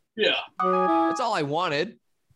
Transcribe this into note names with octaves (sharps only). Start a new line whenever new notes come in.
F#3 F#5 D6 D#6
G#5
E4